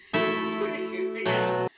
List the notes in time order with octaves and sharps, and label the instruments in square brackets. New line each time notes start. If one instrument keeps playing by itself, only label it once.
[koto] A3 E4 A4 E5 [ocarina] F#4
[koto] B2 F#3 A3